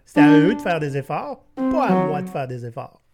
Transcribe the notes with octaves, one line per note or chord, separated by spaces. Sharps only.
D4
C4
F#3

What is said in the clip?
C'est à eux de faire des efforts, pas à moi de faire des efforts.